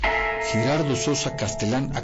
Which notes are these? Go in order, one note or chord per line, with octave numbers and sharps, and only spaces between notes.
A4 A#4 E5 F5 G#5 A#5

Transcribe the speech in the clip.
Gerardo Sosa Castellán ha